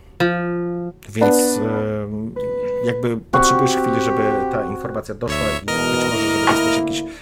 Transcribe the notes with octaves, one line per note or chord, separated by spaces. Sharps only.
F3
B3 D4 B4
B4
C4 F#4 G4
D2 C#5 E5
E2 G#2 B2 A#4 D#5 F6
D2 A#3 E4